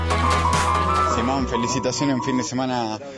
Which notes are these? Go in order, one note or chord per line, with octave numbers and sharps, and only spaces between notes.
C#6
B3 C6 D6
B5 C#6
F#3
C6 D6
F#3
D6 E6
B3 C#6 D#6
F#3
B5 C#6
B2
D#4 A#5 C6
B5 C#6
D#4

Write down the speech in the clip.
Simón, felicitaciones, un fin de semana